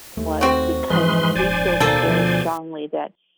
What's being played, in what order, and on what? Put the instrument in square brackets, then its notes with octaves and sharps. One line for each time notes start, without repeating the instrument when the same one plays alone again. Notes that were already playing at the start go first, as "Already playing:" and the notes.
[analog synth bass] D#2 [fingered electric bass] A3
[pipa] C4 F#4
[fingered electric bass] F2 G#2 [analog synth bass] E3 [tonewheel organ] G#3 B4 C6
[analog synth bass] D#1 [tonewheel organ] C5 D5 G#5
[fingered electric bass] D1 D#3 [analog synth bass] B2 [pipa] A#3 A4
[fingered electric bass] D2 F3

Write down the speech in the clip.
was because we feel very strongly that